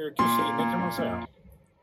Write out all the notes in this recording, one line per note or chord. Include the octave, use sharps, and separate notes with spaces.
A#2 C6
A#3
A#2
A#2
A#2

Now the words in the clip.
ju kusiner kan man säga.